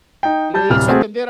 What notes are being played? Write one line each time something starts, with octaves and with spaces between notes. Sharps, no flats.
D#4 G5
G3 A5 G6
D1 C3 G3 F6
A3 C4 F#4 G#4